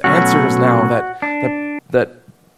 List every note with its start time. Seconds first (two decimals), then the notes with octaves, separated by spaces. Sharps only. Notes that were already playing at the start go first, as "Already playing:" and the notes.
0.04 B2 F#3 A3 C#4 F#4
1.22 D4